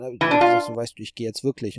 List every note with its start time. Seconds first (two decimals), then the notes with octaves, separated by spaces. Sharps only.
0.21 E3
0.31 D4
0.41 F4